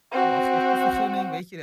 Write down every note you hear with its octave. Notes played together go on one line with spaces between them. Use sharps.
C4 F#4